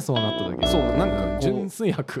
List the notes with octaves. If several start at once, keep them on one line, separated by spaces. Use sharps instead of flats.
B1 E4
A#1 D4 E5